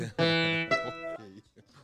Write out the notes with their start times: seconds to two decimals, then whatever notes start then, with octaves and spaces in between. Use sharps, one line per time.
0.19 E3
0.71 E5